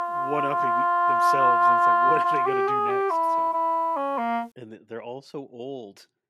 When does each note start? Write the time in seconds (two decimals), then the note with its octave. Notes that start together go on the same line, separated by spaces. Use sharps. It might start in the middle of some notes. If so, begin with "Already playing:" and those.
Already playing: F4
0.51 F4
2.24 F4
2.46 G4
2.67 G#4
2.89 G4
3.10 E4
3.53 E4
3.96 C#4
4.18 A#3